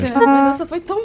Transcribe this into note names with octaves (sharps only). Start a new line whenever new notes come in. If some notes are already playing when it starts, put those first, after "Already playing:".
C#4
A#4
C#4